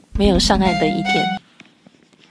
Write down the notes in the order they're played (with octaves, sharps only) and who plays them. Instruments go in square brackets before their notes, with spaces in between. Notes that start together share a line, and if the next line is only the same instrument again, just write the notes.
[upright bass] B3
C4
B3
A3
G#3
[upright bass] G3 [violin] F5
[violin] F#5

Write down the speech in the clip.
没有上岸的一天。